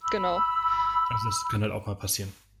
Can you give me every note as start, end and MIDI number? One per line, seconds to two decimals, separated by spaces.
0.02 1.53 83
0.02 1.53 88